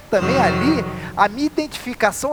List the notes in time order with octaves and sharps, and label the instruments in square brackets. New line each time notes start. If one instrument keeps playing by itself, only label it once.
[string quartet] F2 C3 D#3 F#3 C5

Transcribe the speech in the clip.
também ali a minha identificação